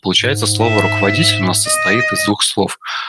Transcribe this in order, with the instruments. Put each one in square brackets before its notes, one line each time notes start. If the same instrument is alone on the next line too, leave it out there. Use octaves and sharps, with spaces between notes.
[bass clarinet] G#2
[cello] E5
D#5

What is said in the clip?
Получается, слово руководитель у нас состоит из двух слов.